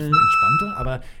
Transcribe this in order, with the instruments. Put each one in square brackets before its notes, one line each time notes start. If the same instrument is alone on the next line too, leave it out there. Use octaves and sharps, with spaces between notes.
[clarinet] E6